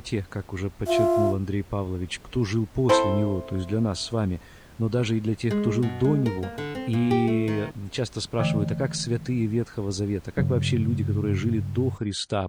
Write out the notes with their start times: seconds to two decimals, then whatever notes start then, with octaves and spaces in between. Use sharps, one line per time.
0.87 F4 E5
2.89 C4 E4 A4 C5
5.51 G#3
5.83 B2
6.04 G#3
6.26 A#4
6.43 A#3
6.58 D3
6.75 C4
6.93 A#2
7.11 G4
7.28 A3
7.48 D#3
8.39 D3 E3 A3
10.38 G2 C#3 F#3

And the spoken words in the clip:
тех, как уже подчеркнул Андрей Павлович, кто жил после него, то есть для нас с вами, но даже и для тех, кто жил до него. И часто спрашивают, а как святые Ветхого Завета, как вообще люди, которые жили до Христа,